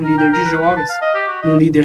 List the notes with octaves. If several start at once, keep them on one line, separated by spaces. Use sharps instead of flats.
A#4
G5
A#4
B4
B4
A5
F5
D#5
G4
F#4
D#5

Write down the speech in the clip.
líder de jovens, um líder